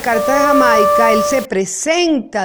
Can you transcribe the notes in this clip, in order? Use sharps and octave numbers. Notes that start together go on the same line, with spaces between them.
D5